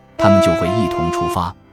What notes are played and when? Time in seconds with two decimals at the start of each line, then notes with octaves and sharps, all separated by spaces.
0.20 E4
0.69 F4